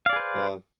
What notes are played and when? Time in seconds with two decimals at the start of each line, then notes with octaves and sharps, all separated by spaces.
0.06 F5
0.09 D5
0.13 G#4
0.16 B4
0.20 C5